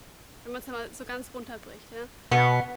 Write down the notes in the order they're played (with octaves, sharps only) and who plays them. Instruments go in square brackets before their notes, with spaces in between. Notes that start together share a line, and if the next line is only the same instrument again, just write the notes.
[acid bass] B2 [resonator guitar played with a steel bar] B3